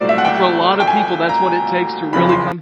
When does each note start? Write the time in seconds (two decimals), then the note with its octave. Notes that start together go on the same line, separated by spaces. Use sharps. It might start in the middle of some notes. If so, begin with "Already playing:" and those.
Already playing: C2 A#2 F#3 A3 C5 D5
0.09 E5
0.18 F#5
0.25 G5
0.80 G5
0.87 G#5
1.29 A#5
2.13 F#1 F2 C#3 F3 B5
2.29 C6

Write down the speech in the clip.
And for a lot of people, that's what it takes to really come